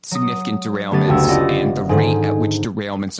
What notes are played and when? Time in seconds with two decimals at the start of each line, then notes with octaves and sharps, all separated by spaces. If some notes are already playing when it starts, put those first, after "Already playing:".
0.11 F#3 D#6
0.92 D3 A3 B3 G4 A6
1.08 F#1 D2 F#4 G5 E6
1.28 C#4 F4 G4 D5 D#5
1.89 G#2 D3 D#3 A4 G#5